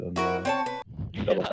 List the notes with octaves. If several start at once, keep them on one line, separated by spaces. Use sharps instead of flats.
E4 F#4 A#4
C4 C#5 A5
B4